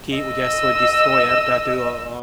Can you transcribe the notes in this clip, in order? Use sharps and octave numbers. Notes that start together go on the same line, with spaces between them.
D#5 E6